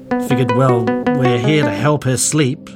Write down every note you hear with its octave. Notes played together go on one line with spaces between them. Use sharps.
B3
B3
B4
F#4
B3
B3
F#4
G#3
D4